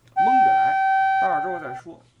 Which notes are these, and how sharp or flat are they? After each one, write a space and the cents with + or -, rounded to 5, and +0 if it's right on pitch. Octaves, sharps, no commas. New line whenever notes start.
G5 -25